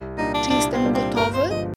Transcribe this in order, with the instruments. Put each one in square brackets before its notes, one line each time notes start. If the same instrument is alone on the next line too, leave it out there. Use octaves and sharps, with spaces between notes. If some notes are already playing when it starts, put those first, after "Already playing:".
Already playing: [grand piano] C2
[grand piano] A#2 G3 D4 [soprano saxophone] D#4
[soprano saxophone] D4
[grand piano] C2 [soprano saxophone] D4
[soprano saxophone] C4
[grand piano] A#2 G3 D4
[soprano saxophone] C4
[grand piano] G1 [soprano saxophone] A#4
[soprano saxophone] C5
[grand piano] D3 F3 G#3 [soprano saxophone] D#5